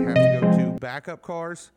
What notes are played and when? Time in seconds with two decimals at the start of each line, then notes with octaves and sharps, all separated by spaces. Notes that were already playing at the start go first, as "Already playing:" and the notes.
Already playing: F3 G#3 C4
0.16 C3 D#5
0.42 F3 G#3 C4